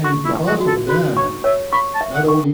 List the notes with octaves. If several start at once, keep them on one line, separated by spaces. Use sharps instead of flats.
F#4 C#6
E4
E5
F#4
F#4
A4
F#4 B4
C#5 C#6
C#5 E5
B5 C#6
A5
E5
F#5
C#6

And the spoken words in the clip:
and Yeah. because of that, not only